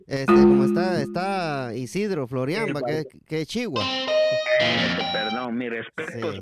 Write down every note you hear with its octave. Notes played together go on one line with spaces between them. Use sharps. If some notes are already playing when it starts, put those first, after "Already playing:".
G#3 F4
C4 C5
D#5
A#2 E3
F2
G5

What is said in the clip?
este, como está, está Isidro Florian, que, que Chihuahua. Ese, perdón, mis respetos Sí.